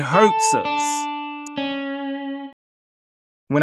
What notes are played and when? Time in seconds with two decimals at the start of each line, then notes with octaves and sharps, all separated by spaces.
0.14 A4
0.65 D4
1.57 C#4